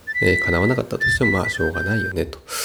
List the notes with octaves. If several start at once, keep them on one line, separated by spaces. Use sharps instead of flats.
A6
B6
A6
B6
B6
A6
G6
G6